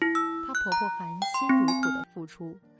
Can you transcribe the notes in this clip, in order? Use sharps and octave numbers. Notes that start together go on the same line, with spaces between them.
E4
E6
F#6
A#5
G5
C6
C4
G#5
F6